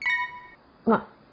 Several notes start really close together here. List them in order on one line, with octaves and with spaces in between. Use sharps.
C#7 B5 A#6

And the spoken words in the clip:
ま